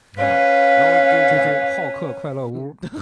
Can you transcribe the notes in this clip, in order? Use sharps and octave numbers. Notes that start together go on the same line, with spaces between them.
C#4 B4 F5